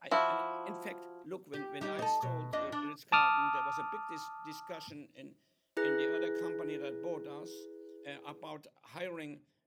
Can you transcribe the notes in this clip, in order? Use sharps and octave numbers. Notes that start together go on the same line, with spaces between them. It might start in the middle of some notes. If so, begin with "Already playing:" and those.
F3 E4 F#4
G4
G3 D#4 G4
D#4 A4
B2
F2 D4 D#5
D4
A5 D6 D#6 F6
E4 G#4 B4 F#6 A#6